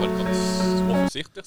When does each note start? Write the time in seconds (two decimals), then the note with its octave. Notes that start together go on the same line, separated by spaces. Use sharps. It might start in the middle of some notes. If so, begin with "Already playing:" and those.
Already playing: F#3 A3
0.26 F#3
0.60 F#3
0.93 C#4